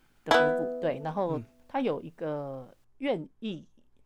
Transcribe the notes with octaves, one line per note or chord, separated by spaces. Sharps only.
B3 E4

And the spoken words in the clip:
的丰富，对，然后嗯他有一个愿意，